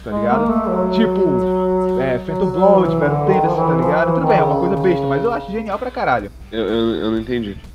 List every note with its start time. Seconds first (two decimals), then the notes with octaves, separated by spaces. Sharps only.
0.09 G#3
0.28 A#3
0.48 A3
0.68 F#3
2.25 F#3
2.51 F#3
2.76 E3
3.03 D3
3.29 D#3
3.47 F3
3.55 E3
3.81 F3
4.01 E3
4.20 D#3
4.40 C#3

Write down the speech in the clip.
tá ligado? Tipo, é, Phantom Blood, Battle Tendency, tá ligado? Tudo bem, é uma coisa besta, mas eu acho genial pra caralho. Eu, eu, eu não entendi.